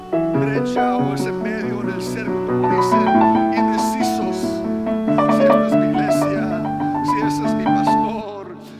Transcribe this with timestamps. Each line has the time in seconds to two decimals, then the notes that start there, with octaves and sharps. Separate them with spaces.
0.13 E3 E5
0.34 C#3
0.55 B3
0.76 B3 F#5
0.99 C#3
1.19 F#3
1.41 A3
1.63 B2
1.84 F#3
2.06 B2
2.27 F#3
2.48 B2
2.64 A5
2.70 F#3
2.78 B5
2.91 A3 B5
3.06 G5
3.14 A2
3.21 A5
3.34 A2 G5
3.57 A3 A5
3.78 A3 A5
4.00 A2 F#5
4.22 F#3
4.43 A2
4.64 A3
4.86 A3
5.07 D3 E5
5.18 D5
5.28 A3 D5
5.40 C#5
5.50 A3 D5
5.71 D3 E5
5.94 D3 F#5
6.08 E5
6.14 D3
6.21 D5
6.36 A3
6.51 E5
6.58 D3
6.65 G5
6.80 D3 G5
6.94 A5
7.02 D3
7.08 B5
7.22 D3 A5
7.44 A3
7.66 D3 G5
7.87 A3 A5